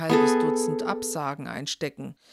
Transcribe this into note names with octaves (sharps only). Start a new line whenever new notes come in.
B3 G#4 A4